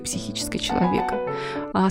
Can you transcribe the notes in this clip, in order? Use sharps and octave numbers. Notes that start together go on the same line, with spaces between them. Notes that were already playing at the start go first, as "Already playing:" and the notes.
Already playing: B3
A2
D4
B3 F#5 A5
G#5 B5
F#3 F#5 A5
B4
C#3 A4
D4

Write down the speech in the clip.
психического человека. А